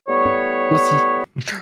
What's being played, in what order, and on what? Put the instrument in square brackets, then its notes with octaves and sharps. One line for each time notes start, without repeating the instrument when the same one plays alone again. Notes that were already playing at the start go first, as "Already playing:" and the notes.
[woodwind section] A2 G3 B3 C#5